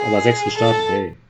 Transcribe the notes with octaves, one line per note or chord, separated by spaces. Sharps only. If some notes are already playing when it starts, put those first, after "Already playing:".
Already playing: G#4
A4